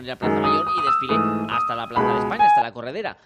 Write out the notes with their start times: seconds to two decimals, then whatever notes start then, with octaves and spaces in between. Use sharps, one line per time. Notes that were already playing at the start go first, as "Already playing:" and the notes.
0.22 F#2 D#3 G#3
0.44 D#6
0.66 D#6
0.78 D#6
0.87 E6
1.09 G#2 E3 A3 D#6
1.52 D#6
1.96 C#2 B2 G#3 B5
2.39 G#5